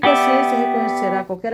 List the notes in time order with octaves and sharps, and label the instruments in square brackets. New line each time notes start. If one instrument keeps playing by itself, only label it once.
[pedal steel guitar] B3 G4 D5 E5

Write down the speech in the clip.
em que a ciência reconhecerá qualquer